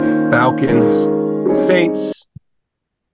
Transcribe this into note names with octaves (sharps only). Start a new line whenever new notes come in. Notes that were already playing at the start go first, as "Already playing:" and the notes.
Already playing: D#3 A#3 C#4 F4 C5
D#3 G#3 C#4 F4 A#4
G3 C4 D#4 G#4 C#5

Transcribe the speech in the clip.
Falcons, Saints,